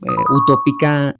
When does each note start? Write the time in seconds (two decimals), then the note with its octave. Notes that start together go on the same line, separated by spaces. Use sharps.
0.09 D#6
0.17 B5
0.26 D#6
0.35 C#6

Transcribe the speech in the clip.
eh, utópica